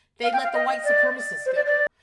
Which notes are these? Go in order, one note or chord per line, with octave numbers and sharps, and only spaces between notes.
F5
G5
F5
D#5
D5
C5
D5
D5